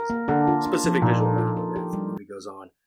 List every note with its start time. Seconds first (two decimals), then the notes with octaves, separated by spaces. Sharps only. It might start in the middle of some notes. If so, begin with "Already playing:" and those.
Already playing: A#4
0.10 A#3
0.28 D3 D4
0.47 F4
0.66 D4
0.84 F3
1.02 A#2 D#4
1.20 A4
1.38 F4
1.57 A#4
1.76 G4
1.93 G3